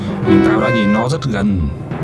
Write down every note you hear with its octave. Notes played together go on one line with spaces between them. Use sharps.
E4 F#4
C5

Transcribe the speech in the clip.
Nhưng tao đã nhìn nó rất gần.